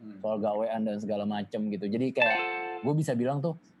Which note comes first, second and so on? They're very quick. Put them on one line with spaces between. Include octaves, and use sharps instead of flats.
A5 C5 F#5 F4 A4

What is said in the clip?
Soal gawean dan segala macem gitu. Jadi kayak gue bisa bilang tuh